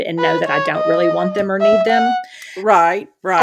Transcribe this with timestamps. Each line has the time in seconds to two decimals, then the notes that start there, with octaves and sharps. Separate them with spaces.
0.19 B4
0.47 C#5
0.75 D#5
1.61 E5
1.90 F#5